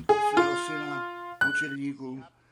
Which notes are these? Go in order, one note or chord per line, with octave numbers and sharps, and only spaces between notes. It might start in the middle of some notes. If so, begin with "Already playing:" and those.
G#4
F4
F#6